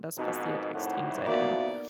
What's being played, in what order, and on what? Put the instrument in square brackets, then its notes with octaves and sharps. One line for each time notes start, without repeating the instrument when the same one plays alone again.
[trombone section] F2 G#2 B2 [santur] D#4 A#4
[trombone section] C2 F2 A2 [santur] F#5
[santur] A#3 [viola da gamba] B3 D5 [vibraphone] F#4 E5 F5